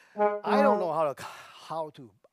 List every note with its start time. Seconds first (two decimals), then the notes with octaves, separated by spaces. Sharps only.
0.18 G#3
0.47 G#3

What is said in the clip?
I don't know how to, how to